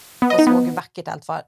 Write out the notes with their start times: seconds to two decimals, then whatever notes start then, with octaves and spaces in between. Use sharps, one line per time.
0.22 B3
0.30 D#5
0.39 D#4
0.47 B3